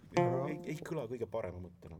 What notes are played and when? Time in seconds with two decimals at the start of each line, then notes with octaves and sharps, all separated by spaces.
0.17 F3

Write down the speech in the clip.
aga... ei, ei kõla kõige parema mõttena.